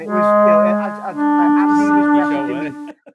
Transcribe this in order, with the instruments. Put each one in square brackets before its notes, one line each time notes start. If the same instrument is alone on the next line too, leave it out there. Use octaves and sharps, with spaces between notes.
[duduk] G#3
D4